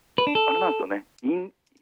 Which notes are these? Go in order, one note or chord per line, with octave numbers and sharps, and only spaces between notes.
B4
D4
A4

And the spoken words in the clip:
あれなんですよね、イン